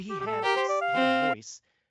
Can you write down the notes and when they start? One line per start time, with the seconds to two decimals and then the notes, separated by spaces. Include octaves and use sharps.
0.10 G4
0.20 G4
0.27 A4
0.43 G4 A#4
0.56 C5
0.69 D5
0.81 F5
0.94 C4